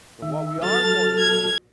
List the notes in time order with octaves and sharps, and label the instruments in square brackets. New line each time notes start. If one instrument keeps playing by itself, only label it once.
[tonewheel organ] D#3 E5
[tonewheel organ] F#3 A4 F6 [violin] A6
[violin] G#6